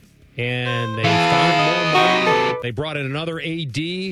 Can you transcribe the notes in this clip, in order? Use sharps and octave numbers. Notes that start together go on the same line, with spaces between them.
C5
E3 B3 E4 G#4 F5 A5
D#5
C3 F#3 D#4 F#4 B5
A4 B4 D6